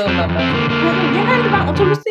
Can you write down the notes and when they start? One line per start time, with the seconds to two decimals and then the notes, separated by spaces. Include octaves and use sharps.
0.07 F2 C4
0.29 F2
0.39 C4
0.50 D3 A#3
0.70 D3 A#3
0.91 D3
1.12 D3
1.34 D3
1.54 F2
1.75 D3